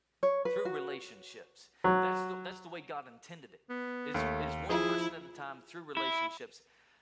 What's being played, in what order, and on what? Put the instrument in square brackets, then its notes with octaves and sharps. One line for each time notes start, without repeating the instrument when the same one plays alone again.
[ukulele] C#5
B4
F#4
[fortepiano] F#3
[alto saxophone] B3
[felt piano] D#2 [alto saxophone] A3
[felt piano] F3 [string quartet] E4 [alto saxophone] G#4
[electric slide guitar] E4